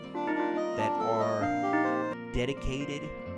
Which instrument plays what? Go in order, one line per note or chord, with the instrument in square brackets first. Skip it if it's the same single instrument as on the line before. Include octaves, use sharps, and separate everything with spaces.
[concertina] D4 [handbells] F4
[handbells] D#4
[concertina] D4 [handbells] F4
[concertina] D#5
D4
A4
D#5
[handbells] D4 [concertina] F5
[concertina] G4
[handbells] D#4
[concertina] C5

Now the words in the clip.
that are dedicated